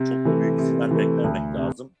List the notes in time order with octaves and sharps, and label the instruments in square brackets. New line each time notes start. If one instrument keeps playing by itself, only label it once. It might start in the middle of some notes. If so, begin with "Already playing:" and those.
Already playing: [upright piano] C3
E3 A3
C3
E3 A3
D2
C3